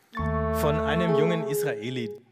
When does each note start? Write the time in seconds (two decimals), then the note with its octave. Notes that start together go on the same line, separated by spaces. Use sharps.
0.15 D#2 A3 C#6 A6
1.09 G#4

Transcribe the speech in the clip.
von einem jungen Israeli,